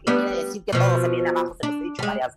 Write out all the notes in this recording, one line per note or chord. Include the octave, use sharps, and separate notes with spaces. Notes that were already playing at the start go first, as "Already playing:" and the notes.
G3 B3 D4
B2 F3
D4
G3 G#3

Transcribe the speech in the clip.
que quiere decir que todo se viene abajo, se los he dicho varias